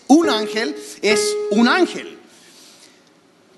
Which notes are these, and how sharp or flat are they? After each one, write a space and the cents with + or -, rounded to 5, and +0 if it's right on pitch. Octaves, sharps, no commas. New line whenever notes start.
G#4 +20
G#4 +10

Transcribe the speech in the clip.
un ángel, es un ángel.